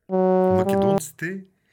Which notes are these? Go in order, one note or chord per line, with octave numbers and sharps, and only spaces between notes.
F#3
G3